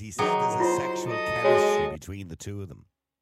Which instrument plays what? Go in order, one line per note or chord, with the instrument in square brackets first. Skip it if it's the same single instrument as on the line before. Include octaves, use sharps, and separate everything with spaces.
[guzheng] F#3 D#4 [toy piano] G#4 G5 D#6
[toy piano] E4 F4 [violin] C5 C6
[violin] A4 D#5
[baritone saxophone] G#3 [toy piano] F#4 C#5